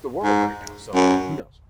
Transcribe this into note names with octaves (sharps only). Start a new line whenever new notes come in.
G#2
F#2